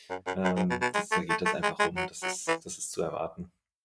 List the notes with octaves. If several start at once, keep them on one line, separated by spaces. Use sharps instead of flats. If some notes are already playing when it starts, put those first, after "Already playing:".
F#2
F#2
F#2
G#2
B2
B2
G#3
A3
A3
A3
G#3
G#3
F#3
F#3
E3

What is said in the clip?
Ähm, das, da geht das einfach rum. Das ist, das ist zu erwarten.